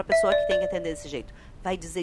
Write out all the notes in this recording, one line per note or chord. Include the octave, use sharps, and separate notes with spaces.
E5
D5
D5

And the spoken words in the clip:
a pessoa que tem que atender desse jeito. Vai dizer